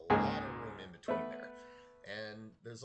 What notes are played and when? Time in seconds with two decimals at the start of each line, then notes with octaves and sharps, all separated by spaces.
0.10 C#2 G#2 A#3 G#4
1.08 A3 B3 B4